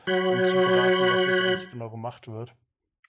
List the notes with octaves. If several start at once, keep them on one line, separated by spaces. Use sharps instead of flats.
F#3 F#4 C#5 B5 F#6 G6